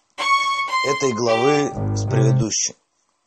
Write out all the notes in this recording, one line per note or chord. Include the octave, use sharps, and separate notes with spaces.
C#6
C6
G4
G#1
C3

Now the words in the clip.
этой главы с предыдущей.